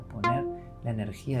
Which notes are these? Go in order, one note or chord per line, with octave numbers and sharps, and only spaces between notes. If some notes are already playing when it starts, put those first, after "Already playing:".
F4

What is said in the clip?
poner la energía